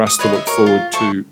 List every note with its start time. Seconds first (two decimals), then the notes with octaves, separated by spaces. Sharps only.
0.07 D#6
0.19 B4 C#5 D#5 C6
0.33 D#5 E5
0.47 A#4 C#5
0.66 F4
0.93 A4 C5 E5 C#6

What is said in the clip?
us to look forward to